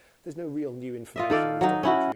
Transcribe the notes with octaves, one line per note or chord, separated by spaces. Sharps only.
F4 D#5 E5
D#3 A4 D5 F5
F#3 D#4
C#4 E4 F#4